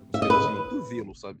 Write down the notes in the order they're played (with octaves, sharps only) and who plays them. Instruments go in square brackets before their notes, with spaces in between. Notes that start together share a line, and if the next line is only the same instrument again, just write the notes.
[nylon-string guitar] E5
D#5
B4